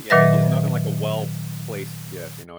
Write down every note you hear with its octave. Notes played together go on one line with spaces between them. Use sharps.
A#2 D#3 F#3 B4 E5 A#6